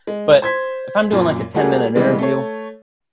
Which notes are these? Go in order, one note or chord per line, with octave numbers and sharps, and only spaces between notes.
G#3
C5 G#6 B6
F#2 A#2
G3 A3 A#3 F#4 G#4
C#3 E3 G3 G#3 B3
A3 C#5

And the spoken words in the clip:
but if I'm doing like a 10 minute interview